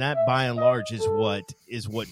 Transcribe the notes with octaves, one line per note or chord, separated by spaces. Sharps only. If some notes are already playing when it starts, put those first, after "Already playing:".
E5
D#5
A4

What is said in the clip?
that by and large is what is what